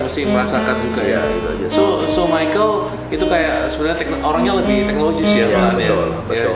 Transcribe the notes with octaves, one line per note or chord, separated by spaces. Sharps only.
G#3
A3
A3
D#4
D#4
D#4
D#4
C#4
B3
G#3
G#3
F#3
E3